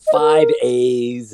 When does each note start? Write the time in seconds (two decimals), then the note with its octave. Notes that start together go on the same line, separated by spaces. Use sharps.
0.07 D#5
0.13 C5
0.20 A#4